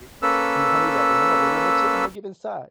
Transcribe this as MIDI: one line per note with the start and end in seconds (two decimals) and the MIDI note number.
0.22 2.05 58
0.22 2.05 61
0.22 2.05 69
0.22 2.05 71
0.22 2.05 88